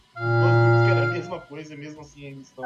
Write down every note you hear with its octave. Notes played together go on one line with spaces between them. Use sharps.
A#2 F5